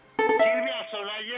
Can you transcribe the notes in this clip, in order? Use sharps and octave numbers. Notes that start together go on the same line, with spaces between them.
A4
A4
E5